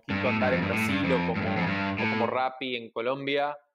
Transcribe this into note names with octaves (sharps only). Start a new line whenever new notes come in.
G2
A2
G2
F2
G2
A2
G2
F2
G2
F2
G2
F2
G2
A2